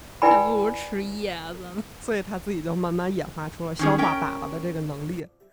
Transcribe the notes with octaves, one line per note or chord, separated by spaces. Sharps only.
E4 B4 D5 G5 G#5 B5
D#3 C#4 G#4
C#4 A#4 G5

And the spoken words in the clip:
还不如吃叶子呢。所以他自己就慢慢演化出了消化粑粑的这个能力。